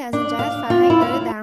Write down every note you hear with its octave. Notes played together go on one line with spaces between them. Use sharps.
D4
F5
F4
E4
F5